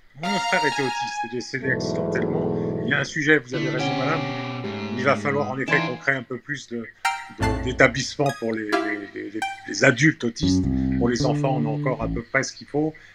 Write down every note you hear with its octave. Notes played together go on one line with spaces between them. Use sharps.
F5 A#5 F6
G#5
B1 E2 G#2 B2 A3
D3 A3 E4
B2 C#4 G4 C#5 F#5 G7
G#2 A3 G4
D#6
E3 D4 D#4 F4 A#5 C6 G#6 E7
G5 A#5 E6 F6 C7 D7
A#1 F2 A2 A5 F#6 C7
D#6 G#6
E4 F4 G4 F5
G5
F#2
C2
D3
A1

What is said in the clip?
mon frère était autiste et décédé accidentellement. Il y a un sujet, vous avez raison, madame. Il va falloir en effet qu'on crée un peu plus d'établissements pour les, les, adultes autistes. Pour les enfants, on a encore à peu près ce qu'il faut,